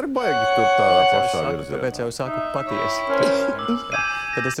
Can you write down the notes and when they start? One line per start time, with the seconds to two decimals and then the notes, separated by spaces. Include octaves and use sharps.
0.18 C#5 F#5
2.25 D#4 E5
2.67 E4 C#5 G5
3.09 C#4 A#4 C5 C6
3.59 D6 E6 F#7
3.92 G#5 D6 G6 G#6 C7 D#7
4.33 A#6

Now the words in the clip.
arī baigi tur tādā tāpēc pašā saku, virzienā. Tāpēc jau saku patiesi. Bet es